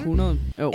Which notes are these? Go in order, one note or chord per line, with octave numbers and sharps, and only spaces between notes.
C2